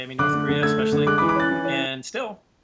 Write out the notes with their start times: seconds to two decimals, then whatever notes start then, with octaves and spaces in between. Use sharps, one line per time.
0.19 D3 D6 F#6
0.33 A3
0.49 D3
0.63 A3 E6 G#6
0.78 A3
0.92 D3
1.07 G#3 D6 F#6
1.18 B5 D6
1.22 E3
1.29 B5 D6
1.35 C#4 F#6 A6
1.51 E3
1.65 C#4